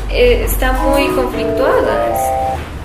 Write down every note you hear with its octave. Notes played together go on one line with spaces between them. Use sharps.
D#4 D#5 G#5 B5
F#4 D#6
D4 A4 A#4 E5
G#4 A#4 C5
C#5 D5 F5 A#5 D#6
C5 E5 G5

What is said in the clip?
eh, está muy conflictuada.